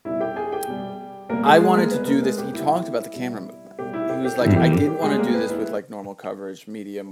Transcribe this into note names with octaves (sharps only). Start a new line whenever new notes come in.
B2 G3 E4 E5
G4 G5
G#4 G#5
G4 G5
B2 G3
B2 G3 A#3 A#4
G#3 G#4
G#3 G#4
A#3 A#4
B2 G3 B3 B4
A#3 A#4
G#3 G#4
G4
B2 G3 E4
B2 G3
B2 G3 G4
E4
G4
G4
B2 G3 E4
G4
G4
G4
B2 G3 G#3 G#4
A#3 A#4
B3 B4
E4 E5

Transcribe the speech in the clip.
I wanted to do this. He talked about the camera movement. He was like, I mm-hmm. didn't want to do this with like normal coverage, medium.